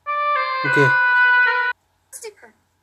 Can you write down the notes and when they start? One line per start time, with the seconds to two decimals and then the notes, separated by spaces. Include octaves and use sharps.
0.07 D5
0.36 C5
0.65 B4
1.47 A#4
1.52 B4